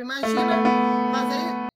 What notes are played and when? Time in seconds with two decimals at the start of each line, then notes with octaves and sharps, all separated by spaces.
0.23 A3
0.37 B3
0.51 A3
0.65 B3